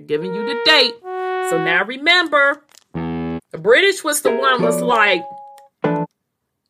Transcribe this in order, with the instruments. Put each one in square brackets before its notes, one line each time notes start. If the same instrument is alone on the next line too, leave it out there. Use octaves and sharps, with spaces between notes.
[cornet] A#4
F#4
[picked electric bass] E2
[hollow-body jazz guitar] G4 G#4 A#4 E5
F3 B3 F#4 A4 C#5 D5
C#5 G#5
E3 F3 A3 D4 A4 B4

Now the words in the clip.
giving you the date. So now remember, the British was the one was like,